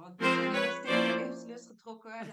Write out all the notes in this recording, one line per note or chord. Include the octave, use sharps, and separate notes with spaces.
F3 G#3 C4 A#4 C5
B4 C#5
F3 A#3 C#4 E4 C5 D5